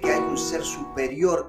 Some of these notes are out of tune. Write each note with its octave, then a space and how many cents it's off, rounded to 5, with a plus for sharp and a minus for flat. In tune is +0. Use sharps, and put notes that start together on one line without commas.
E3 -15 A#3 +15 F#4 +0